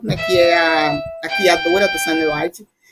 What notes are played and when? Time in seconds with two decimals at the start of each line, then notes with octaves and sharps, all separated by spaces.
0.17 E5
1.29 G5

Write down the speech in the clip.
né, que é a, a criadora do Sunny White.